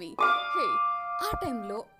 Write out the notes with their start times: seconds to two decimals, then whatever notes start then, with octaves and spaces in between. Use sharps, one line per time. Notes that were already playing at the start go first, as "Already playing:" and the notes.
0.19 F5 D6 D#6